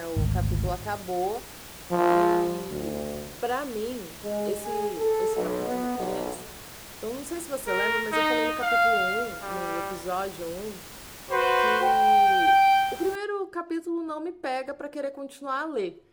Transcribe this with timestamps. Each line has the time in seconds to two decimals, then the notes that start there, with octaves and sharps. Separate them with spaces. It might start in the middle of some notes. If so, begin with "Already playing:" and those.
0.17 G#1 D2
1.91 F3
2.70 D2
4.23 G#3
4.62 G#4
4.98 A4
5.36 B1
5.67 B3
5.97 B1
7.67 A#4
8.12 D#4
8.62 F5
9.42 G3
11.30 F#4 B4 C5
11.83 G5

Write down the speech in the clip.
né? O capítulo acabou e pra mim, esse, esse capítulo 3, eu não sei se você lembra, mas eu falei no capítulo 1, no episódio 1, que o primeiro capítulo não me pega pra querer continuar a ler.